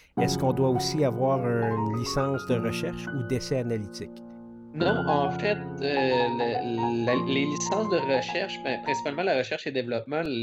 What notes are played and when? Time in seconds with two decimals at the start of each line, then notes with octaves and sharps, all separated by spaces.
0.17 F#2 C#3 F3 F#5
0.75 F#5
1.33 F5
1.62 G#5
1.71 C6
1.77 A#5
1.94 D#6
2.06 C#6
2.20 D#6
2.34 F6
2.49 A#2 F3
3.07 F#6
4.80 F2 C#3 F3 F6
4.88 F#6
4.96 F6
5.09 G#5
5.25 F#5
5.97 G#5
6.11 A#5
6.20 G#5
6.26 A#5
6.40 G#5
6.54 F#5
6.78 A#5
6.83 G#5
7.07 C#6
7.12 A#2 F3 C6
7.65 A#5
7.70 C6
7.85 C6
7.99 A#5
8.14 G#5
8.29 G#5
8.86 A#5